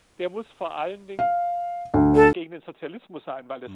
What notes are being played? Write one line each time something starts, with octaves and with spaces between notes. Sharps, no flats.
F5
D2
A4